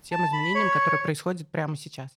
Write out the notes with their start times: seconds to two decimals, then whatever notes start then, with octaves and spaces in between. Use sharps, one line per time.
0.12 A5
0.33 B5
0.55 C#5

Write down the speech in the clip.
тем изменениям, которые происходят прямо сейчас?